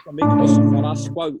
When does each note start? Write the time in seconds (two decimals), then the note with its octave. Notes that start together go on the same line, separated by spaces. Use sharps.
0.22 A2 D4
0.40 C#3